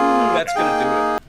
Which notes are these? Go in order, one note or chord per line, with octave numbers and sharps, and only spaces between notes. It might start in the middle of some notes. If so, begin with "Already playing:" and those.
Already playing: A#3 F4 G#4
F5
A#3 D#4 G#4 G5